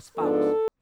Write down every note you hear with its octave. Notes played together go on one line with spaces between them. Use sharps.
G#2 F3 B3 D4 A4